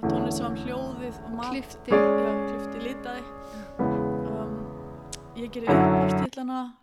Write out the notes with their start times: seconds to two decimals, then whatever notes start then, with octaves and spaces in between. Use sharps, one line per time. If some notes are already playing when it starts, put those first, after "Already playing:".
0.02 E2 D3 A3 C#4
1.90 G#3 C#4 G#4 D5
3.79 E2 C#3 G#3 B3
5.67 F#2 D3 F#3 C#4 E4